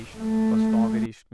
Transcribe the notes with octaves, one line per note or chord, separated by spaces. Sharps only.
A3